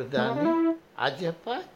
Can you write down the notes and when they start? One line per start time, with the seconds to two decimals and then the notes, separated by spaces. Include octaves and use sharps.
0.17 A3
0.26 A#3
0.36 D4
0.45 E4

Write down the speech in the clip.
దాన్ని అజప